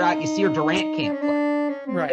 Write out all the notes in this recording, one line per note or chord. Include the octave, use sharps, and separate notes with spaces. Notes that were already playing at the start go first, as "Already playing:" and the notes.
Already playing: D#4
D4
C#4
D4
C#4
C4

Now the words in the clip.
out You see, Yasir Durant can't play. Right.